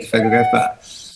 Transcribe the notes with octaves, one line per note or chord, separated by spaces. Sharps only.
C#5
E5
G5
F#5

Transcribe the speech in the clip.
to photograph, but